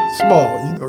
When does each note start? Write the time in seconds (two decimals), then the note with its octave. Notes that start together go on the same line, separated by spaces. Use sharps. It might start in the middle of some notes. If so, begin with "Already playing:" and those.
Already playing: A5
0.20 F5